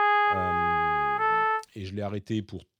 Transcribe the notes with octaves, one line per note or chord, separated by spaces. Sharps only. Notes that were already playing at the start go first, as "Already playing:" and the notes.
Already playing: G#4
G#4
A4